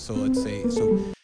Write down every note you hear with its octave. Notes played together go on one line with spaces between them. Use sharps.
C4
B4
A#3
A4
G3